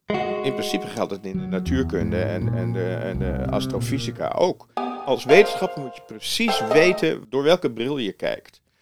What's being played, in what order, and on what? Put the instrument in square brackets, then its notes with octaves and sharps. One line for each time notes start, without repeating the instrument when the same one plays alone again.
[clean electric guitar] G#3 F#4
[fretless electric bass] F#3
E2
G#2
A#2
C2
C3
A#2
[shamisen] B3 G4 G#5
A#4 C5 F5
A4 C5 G5
A3 D#5